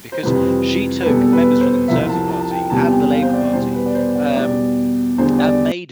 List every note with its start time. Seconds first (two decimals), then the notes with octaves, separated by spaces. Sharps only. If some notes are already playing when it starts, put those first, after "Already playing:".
0.12 C5
0.23 F2 C3 E3 G3 B4
1.01 B4
1.06 E2 B2 G3 A4
1.26 A4
1.33 B4
1.60 C5
1.88 C2 C3 F3 E5
2.09 A5
2.29 A5
2.41 A5
2.51 G5
2.70 E2 C3 E3 G3 A5
2.91 G5
3.12 F5
3.22 C5
3.33 D5
3.53 E2 B2 G3 C5
3.74 B4
3.86 D5
3.95 C5
4.15 D5
4.36 E2 B2 G3 D5
5.18 E2 D3 G3 C5
5.38 D5